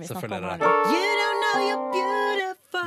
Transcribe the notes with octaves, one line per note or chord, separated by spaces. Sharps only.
D4 A4 A#4 C#5
A#5
C4
B5